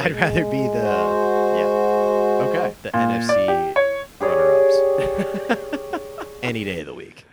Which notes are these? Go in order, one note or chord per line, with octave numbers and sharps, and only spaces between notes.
G#3
F#4 C5
A#2
D5
G4
C#5
G4 G#4 C#5 D5